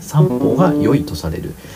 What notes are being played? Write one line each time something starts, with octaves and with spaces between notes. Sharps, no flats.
F#3
B2
C#3
C3
D3